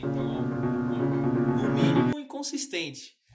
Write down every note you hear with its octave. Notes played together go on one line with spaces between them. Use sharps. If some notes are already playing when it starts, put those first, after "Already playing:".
A#2 C#3
A#2
B2
A#2
B2
B2
A#2
A#2 C#3
A#2
B2
A#2
B2
A#2 C#3
C#3 E3
B2